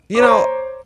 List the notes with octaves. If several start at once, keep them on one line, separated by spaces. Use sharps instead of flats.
C5 C#5 A#5 D6